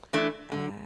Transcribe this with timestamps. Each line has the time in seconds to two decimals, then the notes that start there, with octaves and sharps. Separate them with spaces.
0.13 E3 A3 D4
0.52 D3